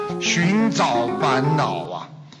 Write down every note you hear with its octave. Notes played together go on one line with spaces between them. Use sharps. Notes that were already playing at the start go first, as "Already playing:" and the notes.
Already playing: G#4
F3
A3
D#3
C#4
G#3
C4 F4
G#3 F#4
G4
C4 G#4
C#3 A4
F3